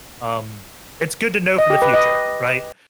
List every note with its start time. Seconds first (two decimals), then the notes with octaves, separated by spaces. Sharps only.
1.58 D#5
1.70 G4
1.82 B4
1.93 D#5